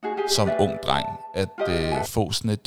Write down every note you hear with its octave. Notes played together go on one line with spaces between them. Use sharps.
D#4 F#4 G#4
G4 G#4 G#5
G4 B4 D5 E5
A5
F4 G4 D#5
A4 B4 E5 G#5